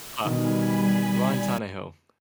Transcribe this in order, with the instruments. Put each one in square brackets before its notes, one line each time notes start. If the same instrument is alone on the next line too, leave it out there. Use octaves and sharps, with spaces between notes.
[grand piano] B2 D#3 [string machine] G3 G#5 B5